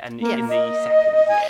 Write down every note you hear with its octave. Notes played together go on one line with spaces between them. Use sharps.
A#3
D#5
G#5